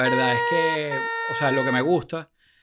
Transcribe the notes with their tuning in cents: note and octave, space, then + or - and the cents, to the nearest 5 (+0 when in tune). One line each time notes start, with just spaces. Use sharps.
A#4 +30
A#4 -30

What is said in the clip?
verdad es que, o sea, lo que me gusta